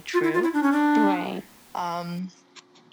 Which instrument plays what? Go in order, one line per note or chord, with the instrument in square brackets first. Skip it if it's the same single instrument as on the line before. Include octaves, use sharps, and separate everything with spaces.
[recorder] F4
E4
F4
E4
D4
C#4
D4